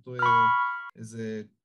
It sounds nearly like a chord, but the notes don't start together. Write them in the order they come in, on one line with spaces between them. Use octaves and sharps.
F6 B5 C#6